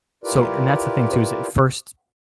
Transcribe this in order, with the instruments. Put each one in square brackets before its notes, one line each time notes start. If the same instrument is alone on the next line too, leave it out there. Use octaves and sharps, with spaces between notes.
[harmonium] E4 F4 G4 A#4 B4 D5